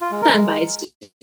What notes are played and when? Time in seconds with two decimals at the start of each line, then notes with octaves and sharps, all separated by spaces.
0.01 F4
0.11 G#3
0.22 A#4
0.32 G#3